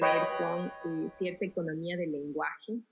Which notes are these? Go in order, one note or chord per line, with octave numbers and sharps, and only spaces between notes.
B4 C#5 D#5 G5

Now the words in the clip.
ver con eh, cierta economía del lenguaje,